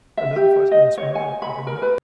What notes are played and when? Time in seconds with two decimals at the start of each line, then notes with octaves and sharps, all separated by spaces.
0.17 E5
0.36 G4
0.71 D#5
0.98 C#5
1.15 G#5
1.42 B5
1.67 A#4
1.82 B4